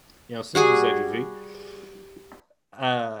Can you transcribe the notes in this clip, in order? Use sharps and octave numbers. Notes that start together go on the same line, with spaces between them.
G3 F#4 G#4 G#5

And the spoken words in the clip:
et ensuite vous arrivez à,